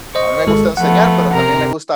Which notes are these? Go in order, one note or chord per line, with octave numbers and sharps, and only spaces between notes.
C5 D#5 C#6
G#1 G#3 A4
F3 A3 B3 F#5
C3 A#4 A#5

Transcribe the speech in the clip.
A mí me gusta enseñar, pero también me gusta